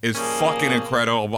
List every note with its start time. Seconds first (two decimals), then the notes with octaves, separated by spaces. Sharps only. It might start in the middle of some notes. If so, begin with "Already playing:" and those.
0.15 F3 G3 A#3 C#4 G#4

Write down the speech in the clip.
is fucking incredible.